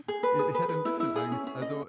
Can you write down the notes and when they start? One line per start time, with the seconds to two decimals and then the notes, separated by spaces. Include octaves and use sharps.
0.08 G#4
0.23 B4
0.39 G#4
0.55 B4
0.69 B4
0.85 E4
1.00 E4
1.16 G#4
1.31 C#4
1.47 C#4
1.62 D#5